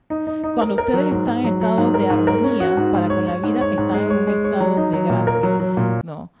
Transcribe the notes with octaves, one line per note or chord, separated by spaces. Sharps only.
D#4
D#4
D#4
A#4
A#4
F#3
G#2
G#2
F#3
F#3
G#2
A#4
G#2
A#4
C#4
F#4
G#2
G#2
C#5
C#5
G#2
C#5
G#2
G#3
C#5
G#3
C#5
F#3
D#4
F#3
A#2
A#4
F#3
F#3
A#2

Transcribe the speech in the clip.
cuando ustedes están en estado de armonía para con la vida, están en un estado de gracia. No.